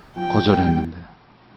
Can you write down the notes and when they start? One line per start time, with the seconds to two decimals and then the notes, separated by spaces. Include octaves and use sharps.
0.16 F3 G5
0.54 G3